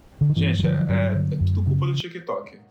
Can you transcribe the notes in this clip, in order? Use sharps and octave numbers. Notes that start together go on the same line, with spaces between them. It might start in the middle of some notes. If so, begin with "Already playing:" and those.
D3
D#3
G2 E3
F#3
D3 F3
F3
G2 F#3
D3
F#2
C#3